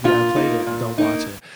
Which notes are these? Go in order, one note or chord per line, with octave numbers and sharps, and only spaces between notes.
A#2 F4
A#3 D#4
A#2
A#3 D#4